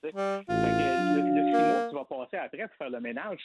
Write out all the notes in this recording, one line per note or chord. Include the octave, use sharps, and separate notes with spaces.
G3
A1 F4
F#3 D4 F5
A#3